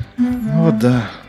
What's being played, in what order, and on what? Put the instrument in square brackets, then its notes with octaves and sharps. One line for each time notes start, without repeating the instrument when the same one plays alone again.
[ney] B3
A3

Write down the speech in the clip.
Ну вот да.